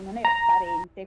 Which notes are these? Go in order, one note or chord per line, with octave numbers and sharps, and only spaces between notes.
A#5